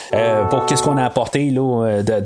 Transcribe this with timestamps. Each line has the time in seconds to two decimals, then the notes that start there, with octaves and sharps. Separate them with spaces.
0.12 B2 F#4 A4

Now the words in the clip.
pour qu'est-ce qu'on a apporté là,